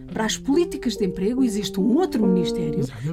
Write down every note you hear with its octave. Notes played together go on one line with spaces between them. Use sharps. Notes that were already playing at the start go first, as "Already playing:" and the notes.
Already playing: C3
F3
G4
A#4
G3
D4
A#3
D3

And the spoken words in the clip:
Para as políticas de emprego existe um outro ministério Exatamente.